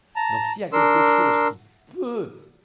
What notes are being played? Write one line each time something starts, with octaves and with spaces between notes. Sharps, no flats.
A5 A#5
D4 A#4 C6 E6